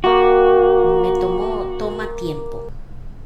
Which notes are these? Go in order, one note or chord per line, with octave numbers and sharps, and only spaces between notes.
A#3 F#4 G4 C#6